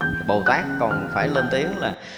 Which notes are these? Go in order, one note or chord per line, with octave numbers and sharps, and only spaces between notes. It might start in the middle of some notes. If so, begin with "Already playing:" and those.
E2 G6
F#3
F#6
C#3
E2 F6
E2
G6
F#3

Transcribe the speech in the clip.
Thì bồ tát còn phải lên tiếng là